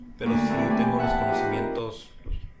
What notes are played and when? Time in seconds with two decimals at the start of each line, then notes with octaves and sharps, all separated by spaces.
0.23 D2 A#3
0.50 E3 A3 C4 G4 B4
0.70 C4 G4 G#5
0.99 E5 F#5 G5 A5
1.28 D#4 F4 G4 B4
1.51 C4 A#4